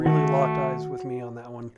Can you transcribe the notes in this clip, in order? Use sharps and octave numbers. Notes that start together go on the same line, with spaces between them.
D#3 A3 F#4